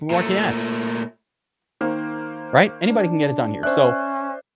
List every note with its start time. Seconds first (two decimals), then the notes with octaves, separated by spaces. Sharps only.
0.10 A#2 A3
1.81 D#3 A#3 C5
2.88 D4
3.63 C#4 C5 D5 E5 F#6